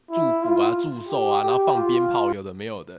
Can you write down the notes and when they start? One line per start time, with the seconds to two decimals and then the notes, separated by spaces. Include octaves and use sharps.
0.10 E4
0.43 F4
1.08 G4
1.41 G4
1.74 F4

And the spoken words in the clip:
祝福啊，祝寿啊，然后放鞭炮，有的没有的。